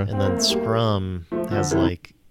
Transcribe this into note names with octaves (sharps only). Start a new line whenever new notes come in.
C4
A#3
A3
G3 A#3
F3 A3
D3 F3
C3 E3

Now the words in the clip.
And then Scrum has like